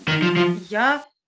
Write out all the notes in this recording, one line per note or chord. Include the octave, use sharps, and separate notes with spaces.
D#3
F3
F3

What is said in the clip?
я